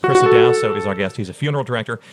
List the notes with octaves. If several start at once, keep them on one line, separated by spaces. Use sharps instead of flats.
F#4
F#4
A4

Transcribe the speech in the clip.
Chris Odasso is our guest. He's a funeral director.